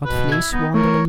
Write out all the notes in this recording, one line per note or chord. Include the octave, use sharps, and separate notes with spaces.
B2 B4
E4 G#6
B3 D#4
A3 A#4 C#5